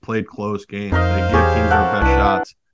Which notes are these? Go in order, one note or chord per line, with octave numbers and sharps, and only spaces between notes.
F2 D#4 A#4 C5 D#5 F5
E2 G4 G#4 C#5
A4 A#4 F#5
C2 D4 E4 B4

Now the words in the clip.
played close games. They give teams their best shots